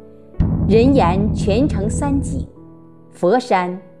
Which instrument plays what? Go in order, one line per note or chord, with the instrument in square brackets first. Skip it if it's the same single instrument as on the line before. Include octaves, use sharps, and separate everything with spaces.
[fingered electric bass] D#1 G#1 E2 G#2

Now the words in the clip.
人言泉城三景，佛山。